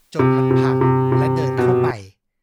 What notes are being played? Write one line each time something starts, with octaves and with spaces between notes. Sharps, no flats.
C3
C3
C3
C3
B2